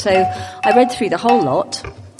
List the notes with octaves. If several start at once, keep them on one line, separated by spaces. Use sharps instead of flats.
F#5
G5
F#5
G5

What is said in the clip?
So I read through the whole lot,